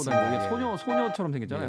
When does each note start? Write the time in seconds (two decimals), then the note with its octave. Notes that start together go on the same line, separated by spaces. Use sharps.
0.11 D#5 G5
0.89 D#5 G5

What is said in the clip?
다니고 예, 소녀 예. 소녀처럼 생겼잖아요.